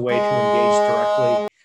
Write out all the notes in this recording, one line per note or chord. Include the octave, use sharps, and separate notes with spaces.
G#3